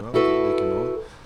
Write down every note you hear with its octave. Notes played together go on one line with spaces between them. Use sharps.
E4 F#4 A4 B4